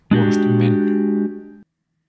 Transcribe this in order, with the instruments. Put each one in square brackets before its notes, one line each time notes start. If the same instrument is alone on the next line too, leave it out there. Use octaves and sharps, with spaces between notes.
[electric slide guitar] G#3 D4 F#4 G4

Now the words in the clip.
huonosti mennyt.